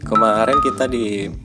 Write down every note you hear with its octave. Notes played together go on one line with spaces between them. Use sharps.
E6
D#6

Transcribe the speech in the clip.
kemarin kita di